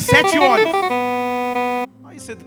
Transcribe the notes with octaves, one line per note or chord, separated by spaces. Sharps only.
B4
G4
E4
F#4
G4
A4
E4
G4
F#4
B3
B3